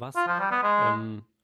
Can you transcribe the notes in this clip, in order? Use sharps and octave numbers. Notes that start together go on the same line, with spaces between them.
F4
F3
G3
B3
G#3